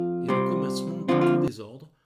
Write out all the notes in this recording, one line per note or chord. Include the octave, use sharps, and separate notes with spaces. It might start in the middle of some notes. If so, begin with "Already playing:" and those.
Already playing: F2 F4
C3 G3 C4
D3 F3 C4 F4
F4